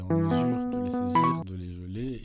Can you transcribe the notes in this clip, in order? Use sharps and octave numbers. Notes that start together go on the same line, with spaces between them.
E3
B3
B3
B3
B3
E3 B5
C#6